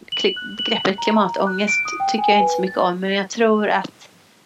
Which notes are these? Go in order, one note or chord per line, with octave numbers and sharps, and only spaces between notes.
F#7
F#6
F#7
A#5
F#6
D7
D#6
G5
G#5
B4
A6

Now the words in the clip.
begreppet klimatångest tycker jag inte så mycket om men jag tror att